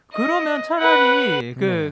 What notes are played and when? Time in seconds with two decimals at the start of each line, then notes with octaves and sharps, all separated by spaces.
0.14 D#5
0.79 B4 F#5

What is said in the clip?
그러면 차라리 그, 네.